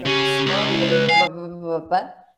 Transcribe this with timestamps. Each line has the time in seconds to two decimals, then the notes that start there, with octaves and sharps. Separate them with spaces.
0.05 C#3 C#4 G4
0.46 C#2
0.68 E4
0.90 B4
1.09 F5 G#5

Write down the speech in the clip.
de professor e aí blá, blá, blá, blá.